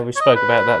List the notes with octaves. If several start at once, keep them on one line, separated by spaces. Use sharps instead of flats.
C#5
D#5
B4